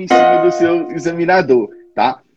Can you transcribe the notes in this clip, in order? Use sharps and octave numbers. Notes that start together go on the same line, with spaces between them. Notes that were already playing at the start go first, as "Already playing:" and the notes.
F4 D#5 F#5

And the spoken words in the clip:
em cima do seu examinador, tá?